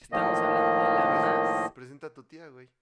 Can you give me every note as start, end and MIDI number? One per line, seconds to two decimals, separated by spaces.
0.12 1.66 45
0.12 1.66 51
0.12 1.66 53
0.12 1.66 58
0.12 1.66 75